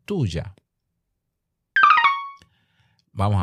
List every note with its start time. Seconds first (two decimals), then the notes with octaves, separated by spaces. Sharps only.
1.76 G6
1.83 D6
1.90 D#6
1.97 A#5
2.04 C#6